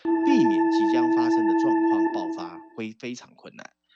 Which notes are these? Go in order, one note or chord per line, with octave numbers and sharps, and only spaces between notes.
E4 A5